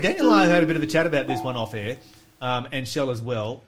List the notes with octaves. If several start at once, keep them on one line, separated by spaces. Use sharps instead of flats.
D#4 G#4 C5 D6
E4 F#5 A5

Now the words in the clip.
Daniel and I had a bit of a chat about this one off air, um, and Shell as well.